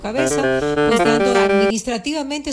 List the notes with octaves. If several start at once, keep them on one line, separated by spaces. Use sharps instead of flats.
C3
D3
C3
D3
D3
A#3
F3
D3
G3
G3
G3